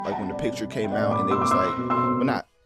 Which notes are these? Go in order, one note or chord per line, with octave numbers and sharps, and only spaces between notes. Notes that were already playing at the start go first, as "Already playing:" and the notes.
Already playing: G3 G5 B5
F#5 A5
C4
D5
C4
C4 E5
G5
D5 F#5
A2
B5 D6
C4
C6 E6
D6
C4 C6 E6
B2
C6 E6
C4